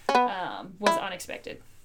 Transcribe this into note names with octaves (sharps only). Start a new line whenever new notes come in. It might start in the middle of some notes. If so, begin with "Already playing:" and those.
C#4
B3
E4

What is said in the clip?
um, was unexpected.